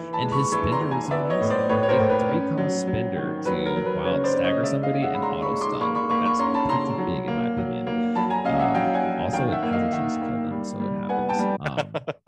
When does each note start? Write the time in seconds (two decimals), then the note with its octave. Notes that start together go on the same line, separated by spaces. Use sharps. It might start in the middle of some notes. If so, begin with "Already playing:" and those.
Already playing: E3
0.13 A5 B5
0.22 G#3
0.32 B5 C#6
0.52 E3 B5 C#6
0.72 A#5 C6
0.81 E3
0.91 G#5 A#5
1.11 B3 D5 E5
1.30 C#5 D#5
1.41 A2
1.50 C5 D5
1.69 A2 B4 C#5
1.83 C#5
1.89 A#4 C5
1.99 A2
2.09 B4
2.29 C#4
2.58 F#3
2.87 F#3
3.16 D#3
3.45 F#3 B4
3.66 A#4
3.76 F#3
3.86 B4
4.04 C#3 B4 C#5
4.24 C5 D5
4.34 C#3
4.44 C#5 D#5
4.63 G#3 D5 E5
4.83 D#5 F5
4.93 C#4
5.02 E5 F#5
5.14 B5
5.22 G#3 A#5 C6
5.42 B5 C#6
5.52 G#3
5.61 C6 D6
5.80 A#3 B5 C#6
5.95 B5 C#6
6.10 A#3 B5 C#6
6.25 B5 C#6
6.39 C#4 A#5 C6
6.54 A5 B5
6.69 C#3 A#5 C6
6.98 F#3
7.28 A#3
7.57 F#3
7.87 A#3
8.15 F#3 A5 B5
8.30 G#5 A#5
8.45 C#4 D#5 F5
8.59 E5 F#5
8.74 F#3 F5 G5
8.93 F#5 G#5
9.04 F#3
9.33 D#3 F5 G5
9.52 E5 F#5
9.63 A#3
9.73 D#5 F5
9.92 D#3 E5 F#5
10.22 A#3
10.51 G3
10.80 G3
11.09 B3 F#5 G#5
11.29 G5 A5
11.39 G3